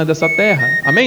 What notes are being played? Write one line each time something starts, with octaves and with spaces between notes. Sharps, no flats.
C#7
A#6
A#6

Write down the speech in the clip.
é dessa terra, amém?